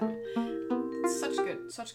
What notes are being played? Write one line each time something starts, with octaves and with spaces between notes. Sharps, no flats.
A3 A#4
G4
A#3
E4
B3 C4
A#4
F4
G4
F4 G4